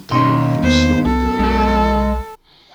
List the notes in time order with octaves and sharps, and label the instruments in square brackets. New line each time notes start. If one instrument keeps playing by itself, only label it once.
[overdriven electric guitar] D#2 C6 [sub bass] B2 [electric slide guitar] A#3 C#4 D#4
[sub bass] E2 [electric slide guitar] B3 [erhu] C5
[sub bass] C2 [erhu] A4
[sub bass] B1 [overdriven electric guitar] G#3 A5